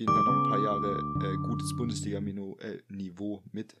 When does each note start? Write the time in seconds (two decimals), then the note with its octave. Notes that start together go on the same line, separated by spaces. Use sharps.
0.08 F1 D#3 G3 D6
0.27 C#3 B3
0.70 D2
1.15 F#2 D3